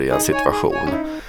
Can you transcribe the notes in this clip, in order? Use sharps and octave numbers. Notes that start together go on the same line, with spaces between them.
D#4 G#4
C#5 G#5
G#4
C#5 G#5
C#4
D#4 E4